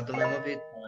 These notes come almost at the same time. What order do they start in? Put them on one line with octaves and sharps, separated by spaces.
G5 A#4 D#5 B5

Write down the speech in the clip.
estou mesmo a ver.